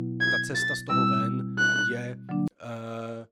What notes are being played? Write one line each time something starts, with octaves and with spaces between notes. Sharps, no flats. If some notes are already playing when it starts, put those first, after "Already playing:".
Already playing: B2 F#3 B3 E4
G#6
A6
B2 G3 C4 E4 E6
F#6
D3 F#3 A#3 D4